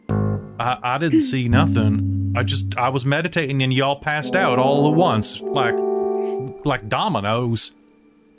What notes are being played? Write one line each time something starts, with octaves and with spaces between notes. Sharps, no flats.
G#1
G2 G#3 C#4
C3 G#3 B3
A3 F#4 G4